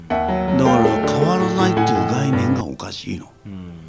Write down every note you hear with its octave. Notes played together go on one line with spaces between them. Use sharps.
D#2 E5 F#5
F#3
F#3
A3 F5 G5
A3
D3
A3
A2
A2
A2 F#5 G#5
A2
A2
G2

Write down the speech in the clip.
だから変わらないっていう概念がおかしいの、